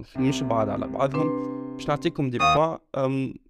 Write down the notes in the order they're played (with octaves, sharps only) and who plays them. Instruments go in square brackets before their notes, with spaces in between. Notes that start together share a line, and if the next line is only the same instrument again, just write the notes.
[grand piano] C2 C3
[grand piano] C3 C6 [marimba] D4 B4
[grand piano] D#2 [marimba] F5 C#6 [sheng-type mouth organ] D#6